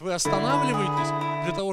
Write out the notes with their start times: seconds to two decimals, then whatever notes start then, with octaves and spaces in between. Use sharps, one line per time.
0.25 D3 E4
0.50 B4
0.74 G#4
0.97 E4
1.21 E4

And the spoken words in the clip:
вы останавливаетесь для того,